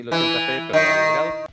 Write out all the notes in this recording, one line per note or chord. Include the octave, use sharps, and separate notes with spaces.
E3
D#3